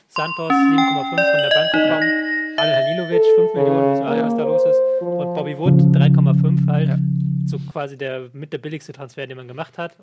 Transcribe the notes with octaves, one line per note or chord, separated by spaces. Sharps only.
C6
C#4
G5
D5
F#7
D#5
D#4
A#6
E5
A4
C#3
A#3
C5
F3
C#3 F3